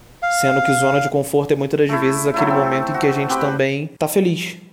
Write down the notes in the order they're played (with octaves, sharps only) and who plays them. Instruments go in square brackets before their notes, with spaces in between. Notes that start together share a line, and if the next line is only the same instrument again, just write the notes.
[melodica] F5
[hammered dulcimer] A3 E4
F#3 A3 E4
C4
F#4
C4 G4 B4 B5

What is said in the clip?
Sendo que zona de conforto é muitas das vezes aquele momento em que a gente também tá feliz.